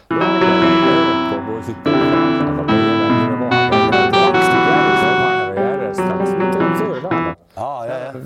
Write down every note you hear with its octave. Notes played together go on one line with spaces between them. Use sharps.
E3
F#3 E4
F#3
E3
C3
D3 E4
C3
D3
E3
D3
A2 E4
B2
B2 F#4
A2 G4
G3 F#4
F#3 G4
F#3
E3 F#4
E3
D3
E3
G3
F#3
G3
F#3
G3
F#3
E3
E3